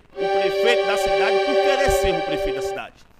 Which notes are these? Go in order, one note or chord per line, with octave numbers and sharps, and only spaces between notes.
G4 C#5 D5 G5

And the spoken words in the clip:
o prefeito da cidade por querer ser o prefeito da cidade.